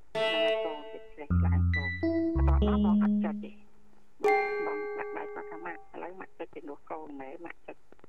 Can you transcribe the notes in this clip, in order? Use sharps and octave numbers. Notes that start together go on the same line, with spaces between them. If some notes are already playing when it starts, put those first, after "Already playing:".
A3
F2
B6
E4
C#2
G#3
G#4 G5 C7